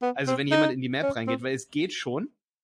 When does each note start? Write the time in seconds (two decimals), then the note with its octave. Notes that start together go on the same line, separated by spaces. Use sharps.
0.02 B3
0.27 C4
0.52 D#4
1.02 C#4
1.27 C4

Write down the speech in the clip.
Also wenn jemand in die Map reingeht, weil es geht schon.